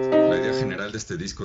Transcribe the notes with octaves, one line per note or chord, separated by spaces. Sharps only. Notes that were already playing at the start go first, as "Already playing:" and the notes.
Already playing: C3
D#4